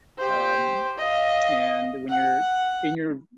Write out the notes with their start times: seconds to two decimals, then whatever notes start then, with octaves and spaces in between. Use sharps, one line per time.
0.18 G4 C5
0.98 D#5 F5
2.09 F#5